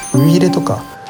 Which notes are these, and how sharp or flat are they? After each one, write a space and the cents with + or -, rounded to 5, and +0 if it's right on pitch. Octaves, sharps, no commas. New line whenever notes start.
C#4 +35